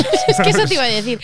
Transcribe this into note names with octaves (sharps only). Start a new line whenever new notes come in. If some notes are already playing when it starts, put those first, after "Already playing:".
C5
D#5
F#5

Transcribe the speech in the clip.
es que eso te iba a decir.